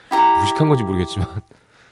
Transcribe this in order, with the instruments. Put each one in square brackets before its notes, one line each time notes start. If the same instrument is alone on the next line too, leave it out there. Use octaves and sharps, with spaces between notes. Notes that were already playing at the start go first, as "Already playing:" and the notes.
[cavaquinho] E4 G4 A#5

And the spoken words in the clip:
무식한 건지 모르겠지만